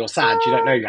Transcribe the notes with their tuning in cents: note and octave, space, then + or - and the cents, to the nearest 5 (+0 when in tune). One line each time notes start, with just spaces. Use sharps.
A#4 -35